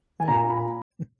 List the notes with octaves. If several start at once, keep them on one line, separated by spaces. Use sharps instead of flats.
G#5
A#2 A#5
B5